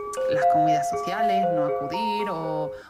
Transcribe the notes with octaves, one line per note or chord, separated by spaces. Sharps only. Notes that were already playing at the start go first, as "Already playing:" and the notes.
Already playing: G#4
C5
F5
F5
G#4
F5
C5
G#4
A#5
G#4
C5